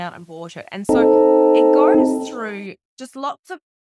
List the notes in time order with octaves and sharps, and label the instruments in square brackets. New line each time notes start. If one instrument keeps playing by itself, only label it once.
[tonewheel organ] C4 D#4 A4